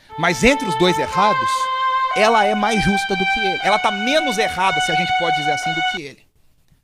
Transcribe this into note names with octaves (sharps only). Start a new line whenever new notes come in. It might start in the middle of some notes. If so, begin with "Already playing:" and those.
A4
C5
C5
F#5
G5
G5
F#5
F#5
F#5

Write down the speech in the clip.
Mas entre os dois errados, ela é mais justa do que ele. Ela está menos errada, se a gente pode dizer assim, do que ele.